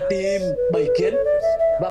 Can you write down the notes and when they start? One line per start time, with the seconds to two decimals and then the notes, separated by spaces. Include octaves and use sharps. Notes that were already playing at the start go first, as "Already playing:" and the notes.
Already playing: C#5
0.22 D5
0.39 C#5
0.56 B4
0.73 A4
0.86 B4
0.99 A4
1.11 C#5
1.25 D5
1.42 E5
1.59 E5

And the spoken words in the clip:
tìm bầy kiến và